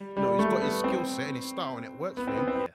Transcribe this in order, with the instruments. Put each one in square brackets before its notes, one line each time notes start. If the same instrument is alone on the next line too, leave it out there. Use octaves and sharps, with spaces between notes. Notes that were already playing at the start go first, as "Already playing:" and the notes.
Already playing: [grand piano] G3
G3
A3
B3
C4
B3
C4
B3
C4